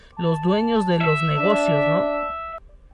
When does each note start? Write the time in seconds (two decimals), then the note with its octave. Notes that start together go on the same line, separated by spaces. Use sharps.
0.18 A5
1.01 E5
1.36 D4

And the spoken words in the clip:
los dueños de los negocios no